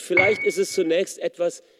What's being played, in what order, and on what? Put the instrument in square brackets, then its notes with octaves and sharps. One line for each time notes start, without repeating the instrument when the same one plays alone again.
[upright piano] C#7